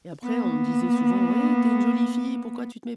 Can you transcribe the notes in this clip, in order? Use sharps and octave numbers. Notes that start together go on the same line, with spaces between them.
A#3 B3